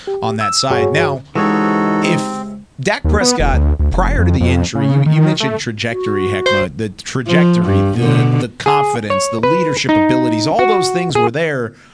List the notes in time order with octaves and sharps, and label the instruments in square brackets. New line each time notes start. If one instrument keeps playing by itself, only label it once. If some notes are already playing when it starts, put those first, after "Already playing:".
[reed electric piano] G4
E6
G2 F#4 G#4 C#5
[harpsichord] C#2 C3 [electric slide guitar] E3 G#3 C#5 [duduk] D#4 [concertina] F#4 A4
[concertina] C4
[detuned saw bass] D#2
B3
E1
D2
D2
F1
F2
F2
C#3
D#3
A3
[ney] F#4
[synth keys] C5
[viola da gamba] F3
G2
B2 D3
[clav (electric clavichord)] G#4
C#5
B4
D#4
F#4
G#4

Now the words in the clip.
on that side. Now, if Dak Prescott prior to the injury, you, you mentioned trajectory, Heckma, the trajectory, the the confidence, the leadership abilities, all those things were there